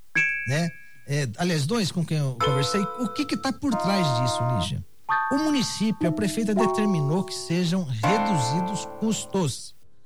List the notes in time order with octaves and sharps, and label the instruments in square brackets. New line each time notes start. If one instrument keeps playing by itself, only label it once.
[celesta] G#6 C#7 D7 E7
[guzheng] F4 A4 [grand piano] B4 G7 [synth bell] E6
[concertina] D#4 F4
[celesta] A5 C#6 D#6 G6 A6
D#4 E5
F#4 E5 G5 A#5 C#6
[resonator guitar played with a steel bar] A2 G#3 C4 D4 A4 F5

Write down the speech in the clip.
né? É, aliás, dois com quem eu conversei, o que está por trás disso, Lígia? O município, a prefeita determinou que sejam reduzidos custos.